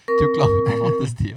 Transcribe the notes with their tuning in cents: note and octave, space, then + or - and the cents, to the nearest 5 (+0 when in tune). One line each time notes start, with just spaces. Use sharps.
C4 +0 A#4 +0 C#6 +30